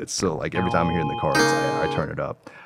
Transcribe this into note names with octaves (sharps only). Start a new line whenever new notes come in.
D#1
A#2 G#5 C6
C#3 A#3 D#4